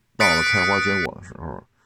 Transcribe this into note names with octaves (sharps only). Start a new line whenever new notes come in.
D#6 F#6 A6 B6 C#7 D7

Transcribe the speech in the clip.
到了开花结果的时候，